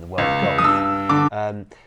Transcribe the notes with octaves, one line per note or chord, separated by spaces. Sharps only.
C#2
D#6
G2 E6
D3 D6